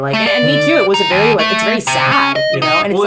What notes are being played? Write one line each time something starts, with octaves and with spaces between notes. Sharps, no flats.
A3
D5
D#4
D#2
A3
C3
C#4
D#5
D#4